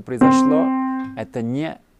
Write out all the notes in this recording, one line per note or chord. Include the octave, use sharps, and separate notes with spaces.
C4